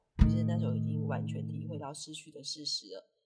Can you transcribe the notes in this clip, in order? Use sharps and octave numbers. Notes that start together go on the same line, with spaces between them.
A2 D#3